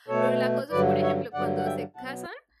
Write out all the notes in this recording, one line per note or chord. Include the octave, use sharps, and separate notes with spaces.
B2 A3 A4 C#5
G2 D3 F#3 B4 D5
C#5 E5
G2 D3 F#3 D5 F#5
F#5
E5 G5
B2 F#3 B3 F#5 A5